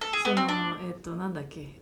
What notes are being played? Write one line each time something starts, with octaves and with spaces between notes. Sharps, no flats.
A4
G#4
B3
C4
D4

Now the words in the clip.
そのえっ、となんだっけ。